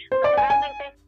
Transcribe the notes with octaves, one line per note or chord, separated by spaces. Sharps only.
C5
D5
G#5
G#5